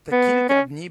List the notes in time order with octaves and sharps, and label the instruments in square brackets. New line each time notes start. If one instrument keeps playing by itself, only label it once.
[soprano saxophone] B3
C#4